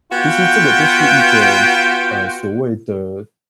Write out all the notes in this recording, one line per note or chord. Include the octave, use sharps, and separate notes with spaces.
B3 F4 F#4 F5 G5